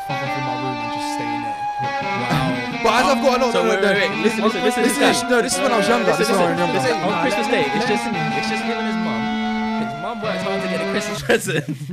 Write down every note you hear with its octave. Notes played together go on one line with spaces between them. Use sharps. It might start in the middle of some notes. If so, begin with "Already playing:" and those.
Already playing: G5
C#4
D4
G#5
C#4
G3
B3
C4
B3
A#3
G5
G3
A3
A3
B3 F#5
F5
C#4 F#5
D4
C#4
G5
D4
D#4
D4 G#5
D4
C#4
C4
B3
A#3
A3 G5
A3
A3
A#3
A3 F5
F#5
F5
F#3 E5
G3
F#3
G3
G#3